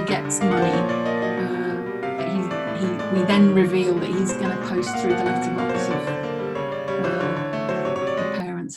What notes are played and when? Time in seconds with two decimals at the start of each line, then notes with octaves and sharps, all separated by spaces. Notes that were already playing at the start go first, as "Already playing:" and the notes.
Already playing: G3 D#5
0.08 D3
0.25 D3
0.41 A#3 F5
0.51 F#5
0.57 F3 C5
0.73 A#2 C#5
0.89 A#2 D5
1.05 A#3 D#5
1.22 F#3 D#5
1.37 B2
1.54 B2
1.70 A#3
1.86 G3
2.03 C3 F5
2.18 C3 E5
2.35 A3
2.51 E3 D5
2.67 A2
2.84 A2
2.99 G#3 D5
3.16 F3 C#5
3.32 D#3 C#5
3.48 D#3
3.64 A#3
3.81 G3
3.97 G#3
4.13 B2
4.29 B2 C5
4.45 G#3 C5
4.61 A#2
4.78 A#2
4.86 F#5
4.93 A#3 F5
5.10 F3 F#5
5.26 B2 F#5
5.42 B2
5.58 A#3 F5
5.69 C5
5.74 F#3 C#5
5.91 D3 D5
6.07 D3 C5
6.23 A#3
6.39 G3
6.55 C#3 C#5
6.72 C#3 D5
6.88 G3 C#5
7.04 E3 C5
7.20 D3 C#5
7.36 D3 C#5
7.53 A3
7.69 F#3 C5
7.85 C3 C#5
7.96 C#5
8.01 C3
8.07 D5
8.17 G#3 D#5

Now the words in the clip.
gets money uh, that he he we then reveal that he's going to post through the letterbox of uh, the parents